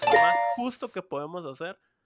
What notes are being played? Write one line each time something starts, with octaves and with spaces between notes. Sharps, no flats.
D5 F5 A5 A#5